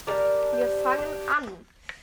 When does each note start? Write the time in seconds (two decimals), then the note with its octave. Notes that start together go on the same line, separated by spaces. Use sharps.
0.07 D3 G3 D4 A#4 D5
0.53 G4 C5
0.98 G4